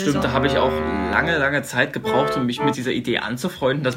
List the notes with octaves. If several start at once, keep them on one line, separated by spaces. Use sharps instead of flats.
D#2
D2 A3 A4
A3 D4 D#4 A4